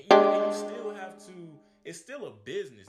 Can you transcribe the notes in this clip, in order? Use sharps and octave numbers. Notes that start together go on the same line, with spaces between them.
G#3 D4 G4